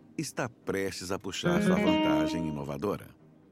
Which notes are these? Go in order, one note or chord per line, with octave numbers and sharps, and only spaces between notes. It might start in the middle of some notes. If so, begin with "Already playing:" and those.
F3
G#3
F#3
G#3
D#4